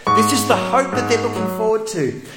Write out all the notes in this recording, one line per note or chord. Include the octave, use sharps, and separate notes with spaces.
G#2 C#6
F#3
G#2
F#3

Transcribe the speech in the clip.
This is the hope that they're looking forward to.